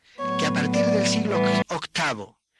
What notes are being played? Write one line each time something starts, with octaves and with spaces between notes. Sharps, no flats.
A2 F#3 B3 C#5
D5
A2 E3 G3 B3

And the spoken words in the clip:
que a partir del siglo VIII